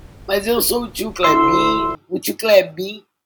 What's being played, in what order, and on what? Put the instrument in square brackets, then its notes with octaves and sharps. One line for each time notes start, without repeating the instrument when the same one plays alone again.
[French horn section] D2 E4 [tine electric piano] C6 E6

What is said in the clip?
mas eu sou o tio Clebinho, o tio Clebinho